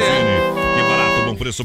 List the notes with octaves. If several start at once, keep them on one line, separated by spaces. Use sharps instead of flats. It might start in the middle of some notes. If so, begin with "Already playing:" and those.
Already playing: E3 G3 B3 C5
C#5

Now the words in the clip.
Don é. Que barato, bom preço,